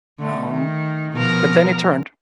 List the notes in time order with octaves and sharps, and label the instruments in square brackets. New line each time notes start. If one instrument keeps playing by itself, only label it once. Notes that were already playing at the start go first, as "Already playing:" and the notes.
[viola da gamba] D3 A3
D#3
B2 F3 A#4